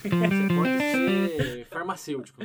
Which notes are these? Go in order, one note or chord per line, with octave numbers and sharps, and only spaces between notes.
F3
G3
F3
C4
D4
C4
G3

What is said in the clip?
Você pode ser farmacêutico.